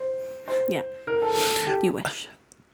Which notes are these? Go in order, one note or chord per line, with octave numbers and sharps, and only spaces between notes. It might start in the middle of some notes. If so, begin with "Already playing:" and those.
Already playing: C5
C5
A#4
A4
G4